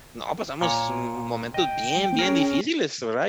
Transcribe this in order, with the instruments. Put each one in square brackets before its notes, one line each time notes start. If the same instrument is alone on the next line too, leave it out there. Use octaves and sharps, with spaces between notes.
[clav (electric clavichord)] A#2 C#5 A5
[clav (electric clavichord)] D#5 [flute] G5
[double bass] C#4 [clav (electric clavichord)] G#4 A#4